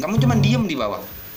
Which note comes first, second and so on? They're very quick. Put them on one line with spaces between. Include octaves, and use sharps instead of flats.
C#3 A#3 G2